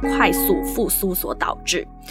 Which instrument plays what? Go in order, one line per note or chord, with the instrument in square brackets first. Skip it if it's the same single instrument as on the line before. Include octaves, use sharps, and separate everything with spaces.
[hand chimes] C#4 A#4 G#5 B6